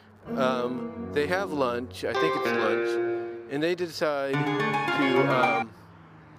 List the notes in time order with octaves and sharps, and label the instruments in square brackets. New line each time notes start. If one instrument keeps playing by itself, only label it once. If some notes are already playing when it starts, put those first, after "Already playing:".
[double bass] E3 A#3
F#2
[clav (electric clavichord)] G4 C5
A#2
[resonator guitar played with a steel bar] D3
G#4
A3
G#5
F4
C#5
C#3
A#3
G5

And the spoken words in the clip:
Um, they have lunch. I think it's lunch, and they decide to. Um,